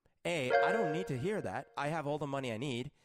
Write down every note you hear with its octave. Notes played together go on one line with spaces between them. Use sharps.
A#4 C#5 F5 G6